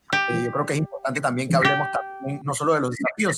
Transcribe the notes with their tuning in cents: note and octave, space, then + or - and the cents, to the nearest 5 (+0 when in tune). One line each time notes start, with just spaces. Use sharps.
G4 +10
G4 -15